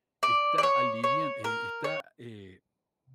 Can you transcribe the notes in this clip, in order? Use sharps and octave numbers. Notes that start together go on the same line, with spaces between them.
D5
D5
C#5
C#5
A#4
C#5